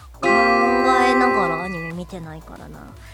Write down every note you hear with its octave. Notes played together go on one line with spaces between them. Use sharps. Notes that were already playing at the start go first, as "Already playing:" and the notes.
C4 F4 G4 D6 B6 D#7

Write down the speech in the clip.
考えながらアニメ見てないからな。